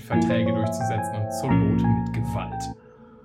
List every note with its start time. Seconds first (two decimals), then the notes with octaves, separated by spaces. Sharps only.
0.12 G2 F3 A#3 E4 G#5
0.30 C5
0.46 C#5
0.64 E5
0.81 G5
0.98 G#5
1.49 C2 A#2 F3 A#3 C#4 A#5
1.84 G#5
2.52 G5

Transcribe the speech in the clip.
Verträge durchzusetzen und zur Not mit Gewalt.